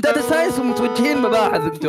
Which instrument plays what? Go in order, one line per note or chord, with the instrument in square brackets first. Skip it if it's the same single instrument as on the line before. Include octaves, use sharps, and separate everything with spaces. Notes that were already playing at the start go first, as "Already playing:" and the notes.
[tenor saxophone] A#3
[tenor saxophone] B3 [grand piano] A#4
[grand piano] A4
G#4
A4
A#4
B4
A#4
G#4
A4